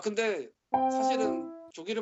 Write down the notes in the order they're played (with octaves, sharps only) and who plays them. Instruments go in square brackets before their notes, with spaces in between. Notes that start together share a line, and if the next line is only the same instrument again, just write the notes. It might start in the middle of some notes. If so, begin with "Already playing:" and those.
[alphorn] C4 [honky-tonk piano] G5
[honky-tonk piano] E4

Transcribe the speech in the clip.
근데 사실은 조기를